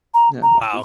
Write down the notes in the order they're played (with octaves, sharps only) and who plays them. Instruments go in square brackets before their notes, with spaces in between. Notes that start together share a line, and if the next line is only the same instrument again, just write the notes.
[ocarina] A#5
A#5